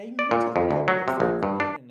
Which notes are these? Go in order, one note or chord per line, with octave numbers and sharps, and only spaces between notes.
D5
A#2
F2
D2
F#3
C3
A#1
G2
D4